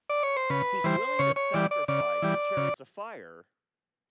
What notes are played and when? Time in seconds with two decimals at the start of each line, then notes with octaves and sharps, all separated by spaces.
0.10 D5
0.23 C#5
0.37 C5
0.50 C#3 B4
0.84 E3 G3 C5
1.19 C#3 C#5
1.36 C#5
1.54 E3 G3 D5
1.71 D5
1.88 C#3 D5
2.22 E3 G3
2.57 C#3